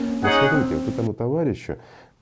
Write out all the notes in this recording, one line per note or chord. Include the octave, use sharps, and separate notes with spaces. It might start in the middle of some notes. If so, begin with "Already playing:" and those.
Already playing: A#3 C#4
D#4 G#4 C#5 F#5
C4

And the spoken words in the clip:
Вот смотрите, вот этому товарищу